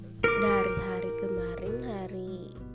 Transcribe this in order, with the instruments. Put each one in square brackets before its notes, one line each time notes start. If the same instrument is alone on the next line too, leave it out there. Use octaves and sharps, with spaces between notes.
[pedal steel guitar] A#4 D6